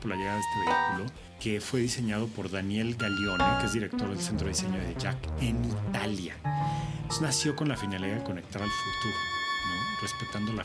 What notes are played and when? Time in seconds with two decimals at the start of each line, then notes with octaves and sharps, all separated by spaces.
0.12 A#5
0.67 B3 G4
3.00 F6
3.40 B1 C#4
3.93 B3
4.15 F3
4.34 D#2
4.58 F#3
4.78 B1
4.96 C3
5.23 D#2
5.41 B1
5.69 G#2
5.88 G3
6.44 D3 G#5 A#6
6.60 A1 D4 C6 C7
7.10 F4 A#4 A5 A#5 D6 E6
7.40 G6 G#6 D7
7.75 F#5 B5 F6
8.01 C#4 C7
8.62 C#6 A6